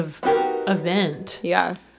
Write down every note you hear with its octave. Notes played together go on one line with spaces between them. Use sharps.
B3 D#4 F#4 G4 A#4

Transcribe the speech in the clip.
of event. Yeah.